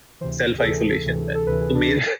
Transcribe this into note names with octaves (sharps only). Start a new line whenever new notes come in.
D2 C3 E3 C5
G#4
D2 C3 E3 A4
D2 C3 E3
A4
D2 C3 E3 B4
G#4
D4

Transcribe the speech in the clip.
सेल्फ आइसोलेशन में। तो मेरे